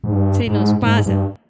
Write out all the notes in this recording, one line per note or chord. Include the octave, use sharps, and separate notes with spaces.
G#2
G2
G#2
G#2
G2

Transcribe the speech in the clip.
se nos pasa.